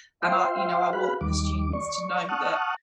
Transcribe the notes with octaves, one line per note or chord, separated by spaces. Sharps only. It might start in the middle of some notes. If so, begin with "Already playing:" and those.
F4 C5 E5 F5 G5 C6
F#4 G#4 B4 F5 B5 F#6
D#2 D#3 G3 D6
D5 C#6
F#5 A5 C#6 D#6 F6 F#6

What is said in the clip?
And i you know i want the students to know that